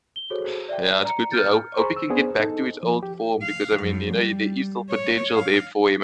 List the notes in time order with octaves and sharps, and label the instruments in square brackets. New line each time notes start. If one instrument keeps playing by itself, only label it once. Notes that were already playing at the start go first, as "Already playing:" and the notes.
[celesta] G7
F#4 G#4 A4 C5 C#5
D5 E5 G5
A#5 C#7
F6 G6 A6 C#7
[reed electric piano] G#4 C5 A#5 B5 C#6
E6
B3 D4 G#4 C5
D#4 A4
F3
G4
[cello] F5
F#2
G3
C#5
F5